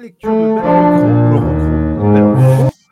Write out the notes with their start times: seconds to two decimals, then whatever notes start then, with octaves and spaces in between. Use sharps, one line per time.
0.24 A3
0.63 F3 D4
1.00 A#2
1.43 D#2
2.00 G#2
2.36 C3